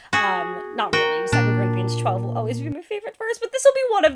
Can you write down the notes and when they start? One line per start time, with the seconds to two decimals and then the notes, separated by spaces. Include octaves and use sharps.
0.13 F#4 G#4
0.93 F#4 A#4 G5
1.32 A#2 D4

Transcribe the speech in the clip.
Um, not really. Second Corinthians 12 will always be my favorite verse, but this will be one of